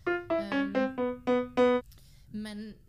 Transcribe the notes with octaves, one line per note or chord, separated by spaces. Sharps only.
F4
E4
C#4
C4
B3
B3
B3